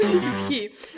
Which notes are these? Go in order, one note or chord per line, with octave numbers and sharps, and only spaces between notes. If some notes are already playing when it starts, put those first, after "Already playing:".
G#2
G2
B2
G2